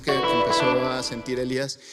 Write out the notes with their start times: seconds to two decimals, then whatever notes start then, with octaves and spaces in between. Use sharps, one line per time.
0.08 F#4 D5
0.19 B4
0.24 E4
0.29 D5
0.40 D5
0.49 E4 B4
0.58 D4 D5